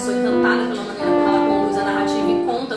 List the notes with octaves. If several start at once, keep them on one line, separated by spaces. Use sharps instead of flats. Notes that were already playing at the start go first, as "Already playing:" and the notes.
Already playing: B3
F4
D4 F4
F4
G4
D4 G4
G4
F4